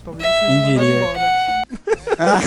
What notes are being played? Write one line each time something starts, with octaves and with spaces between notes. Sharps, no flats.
E5
C#5
F#5